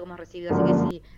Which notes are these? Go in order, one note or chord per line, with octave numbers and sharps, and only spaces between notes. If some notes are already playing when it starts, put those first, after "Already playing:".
G#1 F#2 D3 F3 A#3